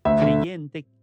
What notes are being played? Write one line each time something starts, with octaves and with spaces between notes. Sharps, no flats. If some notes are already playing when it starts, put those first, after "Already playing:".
D2 E5
D3